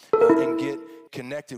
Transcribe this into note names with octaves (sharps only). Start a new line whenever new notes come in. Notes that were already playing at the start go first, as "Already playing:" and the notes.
A4
A#4
E4